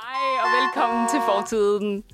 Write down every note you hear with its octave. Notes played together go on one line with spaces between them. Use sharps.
C6
F#4 A5 C6
A#3 F#4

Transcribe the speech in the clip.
Hej og velkommen til fortiden.